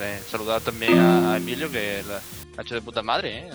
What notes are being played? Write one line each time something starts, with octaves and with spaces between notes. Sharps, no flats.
F3 C4 F4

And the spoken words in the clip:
Eh, saludar también a, Emilio, que la ha hecho de puta madre, ¿eh?